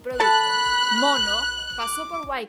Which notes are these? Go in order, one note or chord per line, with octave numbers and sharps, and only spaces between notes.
A4 A5 B5 F#6
D6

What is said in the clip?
producto. Mono pasó por Y